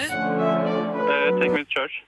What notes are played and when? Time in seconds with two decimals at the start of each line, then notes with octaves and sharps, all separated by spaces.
0.10 D3 F3 A3 C#4 F#5
0.39 E5
0.66 D5
0.95 B4
1.23 F#3 B3 D4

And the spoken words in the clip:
Eh, take me to church.